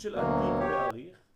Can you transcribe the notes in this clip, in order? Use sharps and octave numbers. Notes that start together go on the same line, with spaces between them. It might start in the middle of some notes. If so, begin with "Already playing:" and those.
D2 B2 F#3 A#3
G4 C#5